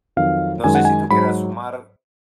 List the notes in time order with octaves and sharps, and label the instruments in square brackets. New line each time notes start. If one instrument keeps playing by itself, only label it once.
[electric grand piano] F2 D#3 F#3 F5
F#2 D#3 G#3 G#5
F#5
G#5
G#2 F#3 B5